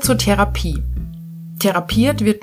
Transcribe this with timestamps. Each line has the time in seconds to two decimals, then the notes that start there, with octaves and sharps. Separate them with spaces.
0.04 B1
0.96 E3
1.91 G#1